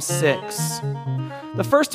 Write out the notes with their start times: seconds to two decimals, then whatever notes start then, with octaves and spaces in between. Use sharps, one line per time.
0.09 C#3 F3
0.26 F#3
0.41 G#3
0.57 D#3 A#3
0.69 A#3
0.82 C#3 G#3
0.94 A#3
1.06 C3 A#3
1.18 D#4
1.30 C#4
1.42 D#4
1.54 A#2